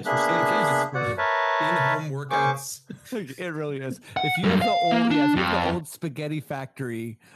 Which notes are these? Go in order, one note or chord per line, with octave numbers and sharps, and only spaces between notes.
A#3 B3 D4 G#4 E5 F#6
F#4 D5 F#5
A#4 B4 C#5 E5 A5
A#3 C#4 G#4 C5 C#6 D6
F#5
F#2 G3
F5
A#3
D4
F2